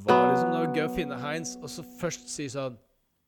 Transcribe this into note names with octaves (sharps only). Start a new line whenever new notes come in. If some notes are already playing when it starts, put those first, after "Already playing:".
F#3 B3